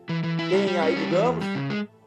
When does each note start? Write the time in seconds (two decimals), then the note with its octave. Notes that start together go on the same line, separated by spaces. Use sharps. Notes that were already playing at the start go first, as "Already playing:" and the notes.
0.09 E3
0.23 E3
0.39 E4
0.53 G3
0.67 G3
0.82 C#4
0.96 G3
1.11 E3
1.25 E2
1.41 G3
1.55 C#3
1.70 G#3